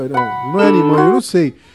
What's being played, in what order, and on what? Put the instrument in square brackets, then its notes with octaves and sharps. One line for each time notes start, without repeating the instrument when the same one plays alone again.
[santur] F#5 B5
[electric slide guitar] D4 A4
[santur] F#4 C5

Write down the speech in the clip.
Não, não é anime, eu não sei.